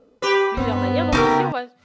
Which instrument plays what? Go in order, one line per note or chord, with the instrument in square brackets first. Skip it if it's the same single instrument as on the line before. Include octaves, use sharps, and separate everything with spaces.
[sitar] G4 B4
[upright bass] G2 [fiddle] B3 [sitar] C4
[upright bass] C#3 [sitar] A3 [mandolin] D#4 G4 A#4